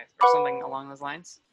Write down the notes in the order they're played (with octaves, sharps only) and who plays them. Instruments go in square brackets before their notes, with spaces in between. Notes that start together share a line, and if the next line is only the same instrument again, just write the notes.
[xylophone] B4 F#5 B5 D6